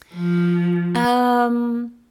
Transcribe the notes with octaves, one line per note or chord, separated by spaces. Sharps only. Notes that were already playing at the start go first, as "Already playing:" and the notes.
F3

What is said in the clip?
Um,